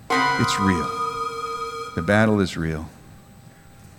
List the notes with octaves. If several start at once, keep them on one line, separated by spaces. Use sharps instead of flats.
C#3 C4 A#4 F#5 B5 C6 D#6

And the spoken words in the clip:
It's real. The battle is real.